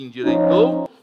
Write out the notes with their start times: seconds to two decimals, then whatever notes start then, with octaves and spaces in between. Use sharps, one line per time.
0.25 F3 C#4 D#4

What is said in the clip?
endireitou